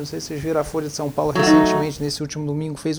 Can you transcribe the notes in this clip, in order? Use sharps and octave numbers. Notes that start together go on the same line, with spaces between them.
F#3 A3 D#4 F#4